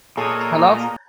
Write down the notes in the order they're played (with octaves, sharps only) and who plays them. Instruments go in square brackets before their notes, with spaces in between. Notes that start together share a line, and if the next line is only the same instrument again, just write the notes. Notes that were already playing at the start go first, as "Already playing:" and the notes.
[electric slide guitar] A#2 [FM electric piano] G#4 D#6 [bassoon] A4 [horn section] C#5 D#5 A#5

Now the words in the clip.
خلاص؟